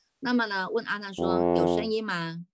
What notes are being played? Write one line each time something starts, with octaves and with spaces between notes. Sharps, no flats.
F2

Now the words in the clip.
那么呢，问阿难说有声音吗？